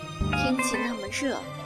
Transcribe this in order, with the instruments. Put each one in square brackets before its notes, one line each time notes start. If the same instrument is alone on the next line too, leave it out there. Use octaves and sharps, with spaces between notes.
[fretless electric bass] D2 G2 G3
[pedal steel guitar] F5 G#5
[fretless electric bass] B3 C4
[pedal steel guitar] C5
A4 B4 C5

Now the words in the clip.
天气那么热，